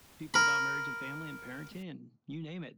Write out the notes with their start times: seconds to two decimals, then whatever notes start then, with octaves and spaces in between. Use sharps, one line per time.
0.34 A#4 B5